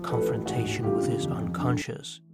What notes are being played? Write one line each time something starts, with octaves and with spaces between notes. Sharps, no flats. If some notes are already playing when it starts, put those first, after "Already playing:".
Already playing: F3
A1 A4 B4
A1
G#2 F#4 G#4
A1
G1 F4 G4
C#3
F2
F2
D3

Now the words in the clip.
confrontation with his unconscious.